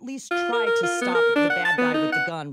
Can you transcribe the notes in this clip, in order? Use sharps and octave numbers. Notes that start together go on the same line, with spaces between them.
F4
A#4
A#4
F4
B3
A#4
D4
F#5
A5
B3
D#4
F#5